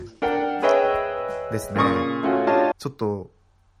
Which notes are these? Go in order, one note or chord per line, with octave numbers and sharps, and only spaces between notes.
D4 A#4 F#5 G5
G#4 B4 C#5 D#5 E5 G5
A#2 C#3 C#6 D#6
A3 C#4 F4 F#4
D4 F4 G4 C#5 D#5 A5